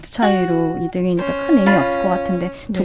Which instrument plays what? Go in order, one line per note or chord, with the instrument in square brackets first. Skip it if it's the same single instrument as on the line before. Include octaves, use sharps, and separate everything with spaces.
[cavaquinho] F#4 F#5
[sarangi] C#4 [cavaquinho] C5
[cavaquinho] F4 B5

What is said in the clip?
차이로 2등이니까 큰 의미 없을 것 같은데 두 네.